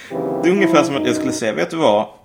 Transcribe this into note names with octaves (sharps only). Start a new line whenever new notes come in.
D#2 C#3 E3 F#3 C4 G4
F3 E4
F#2 D#4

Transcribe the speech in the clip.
Det är ungefär som att jag skulle säga, vet du vad?